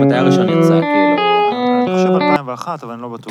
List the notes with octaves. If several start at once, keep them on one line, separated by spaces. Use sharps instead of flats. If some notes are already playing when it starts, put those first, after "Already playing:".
Already playing: C#3
F#3
E3
D4
G#4
B3
F#3
D4